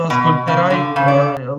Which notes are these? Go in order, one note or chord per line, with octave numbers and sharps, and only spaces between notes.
B2
C#3
D3
C#3
D5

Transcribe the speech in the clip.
ascolterai uh,